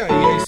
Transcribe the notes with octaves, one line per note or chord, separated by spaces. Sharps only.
A2 F#3 A3 A5
B5